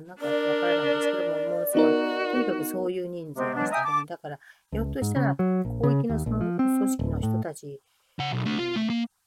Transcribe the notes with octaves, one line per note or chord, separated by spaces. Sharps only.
D4 A#4 D5
B3 D#4 F#4 A#4
C3 G#3 B3 C4
E3 F#3 G#3 B3 D4
D#5 E5 G5 G#5 A#5 D#6
A5 D6
C#2
G#2
C#3
F#3
A#1
C#3
D#2
A#1
F3
C4
D1
A2
C#3 F#5
B1
A3 D4
F4
A3
A#3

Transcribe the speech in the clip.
なんかわからないですけども、ものすごい、とにかくそういう人数でしたね。だから、ひょっとしたら、広域のその組織の人たち、えー、